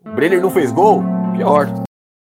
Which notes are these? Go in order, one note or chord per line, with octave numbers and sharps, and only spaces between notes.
A3
C4
A#2
F#3
A3
C4
A#2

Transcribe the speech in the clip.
O Brenner não fez gol? Pior.